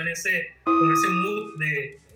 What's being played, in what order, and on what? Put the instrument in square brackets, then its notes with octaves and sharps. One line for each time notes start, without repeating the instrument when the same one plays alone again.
[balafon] E4 [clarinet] D#6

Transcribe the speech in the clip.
En ese, con ese mood de,